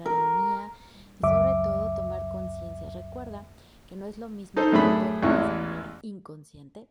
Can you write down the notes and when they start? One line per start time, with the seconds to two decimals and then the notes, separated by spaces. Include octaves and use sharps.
0.06 A#4
1.23 C#2 F#2 E5 D6
4.56 D#4 A4 C5
4.72 F#2 A2 A3 D4 G#4 B5
5.22 A1 E2 E3 G#3 E4 C#6